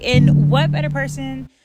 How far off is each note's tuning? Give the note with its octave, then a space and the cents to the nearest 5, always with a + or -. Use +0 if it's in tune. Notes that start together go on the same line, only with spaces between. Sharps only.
D3 +0 F#3 +0 A#3 -5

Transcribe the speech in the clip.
And what better person